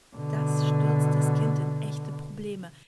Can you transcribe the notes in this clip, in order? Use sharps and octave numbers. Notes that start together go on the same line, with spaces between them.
B2 D3